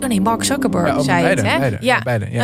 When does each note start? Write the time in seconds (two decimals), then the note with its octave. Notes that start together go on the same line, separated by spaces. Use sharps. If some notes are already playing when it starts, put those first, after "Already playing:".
Already playing: G2
0.22 A2
0.34 G2
0.51 F2
0.70 G2
0.88 F2
1.41 G2
1.48 F2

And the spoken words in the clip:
Oh nee, Mark Zuckerberg Ja, oh, zei beide, het, hè? beide, ja, beide, ja.